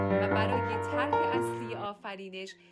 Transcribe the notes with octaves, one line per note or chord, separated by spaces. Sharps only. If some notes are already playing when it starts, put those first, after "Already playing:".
Already playing: G2 G3
G3
G2
A#4
A#4
D4
A#4
A#2